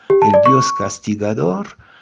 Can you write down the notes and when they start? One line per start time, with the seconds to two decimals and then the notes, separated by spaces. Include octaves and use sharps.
0.10 G4
0.22 A5
0.34 D5
0.46 C#6